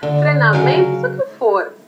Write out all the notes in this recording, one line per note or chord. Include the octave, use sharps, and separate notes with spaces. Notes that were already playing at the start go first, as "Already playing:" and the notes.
D3
C#3 F#3 A#4 F5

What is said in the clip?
treinamentos, o que for